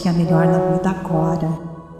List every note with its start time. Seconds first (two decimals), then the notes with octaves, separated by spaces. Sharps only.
0.27 F#3
1.07 F#3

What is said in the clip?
que é melhor na vida agora.